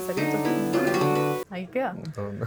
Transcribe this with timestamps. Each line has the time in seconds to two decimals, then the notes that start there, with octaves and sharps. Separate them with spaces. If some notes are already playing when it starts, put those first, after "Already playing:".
Already playing: F#3
0.17 D3 D#4
0.45 B3 E4
0.73 F#3 F4
0.87 G4
0.94 F#4
1.01 D3
1.15 B4